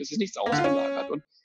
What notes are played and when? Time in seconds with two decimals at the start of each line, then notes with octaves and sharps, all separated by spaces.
0.46 A#3
0.52 D3
0.58 F4
0.64 C#4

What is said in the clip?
Es ist nichts ausgelagert. Und